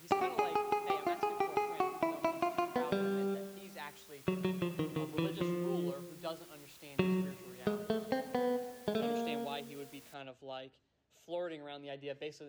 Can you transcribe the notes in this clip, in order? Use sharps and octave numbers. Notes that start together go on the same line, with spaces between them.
G4
F#4
G#4
G#4
G#4
G4
F4
G#4
G4
G#4
F#4
E4
E4
F4
F4
B3
G3
F#3
F#3
F3
D#3
D#3
E3
F3
F#3
G#3
A3
C4
B3
G#3
A3
A#3